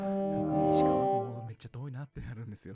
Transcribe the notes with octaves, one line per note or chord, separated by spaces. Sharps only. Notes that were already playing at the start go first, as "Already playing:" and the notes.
Already playing: G3
D#2
G3
C4